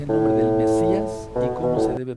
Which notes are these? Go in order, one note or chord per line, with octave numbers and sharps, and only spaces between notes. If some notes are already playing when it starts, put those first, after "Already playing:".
A2
B2
B2
A2